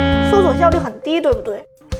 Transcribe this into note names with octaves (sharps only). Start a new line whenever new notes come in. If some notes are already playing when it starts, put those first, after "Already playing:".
Already playing: E2 C#4
A3
E2
E3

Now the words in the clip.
搜索效率很低，对不对？